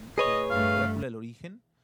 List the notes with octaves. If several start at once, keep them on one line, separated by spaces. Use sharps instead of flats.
G#4 B4 C#5 D#5
G2 A3 F5